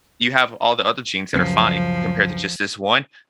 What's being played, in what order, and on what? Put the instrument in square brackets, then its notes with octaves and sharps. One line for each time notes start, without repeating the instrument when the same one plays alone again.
[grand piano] C#2 F#2 [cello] F3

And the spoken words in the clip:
you have all the other genes that are fine compared to just this one